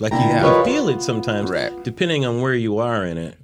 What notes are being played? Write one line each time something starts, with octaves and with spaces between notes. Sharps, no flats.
D3 A#3 E4 G5 A#5
F4 G4 A#4 B4 C#5 D#5
B3 F4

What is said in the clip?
Like you, Yeah. you feel it sometimes, Right. depending on where you are in it.